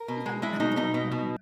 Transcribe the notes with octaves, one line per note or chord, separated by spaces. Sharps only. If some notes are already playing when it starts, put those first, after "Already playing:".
Already playing: A#4
B2
G#3
G#3 E4
B2 D#4
B2 D#4
B2
B2